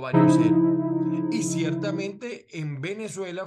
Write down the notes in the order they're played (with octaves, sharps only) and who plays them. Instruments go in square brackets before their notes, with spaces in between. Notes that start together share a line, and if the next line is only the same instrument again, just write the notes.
[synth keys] C#3 F3 D#4 E4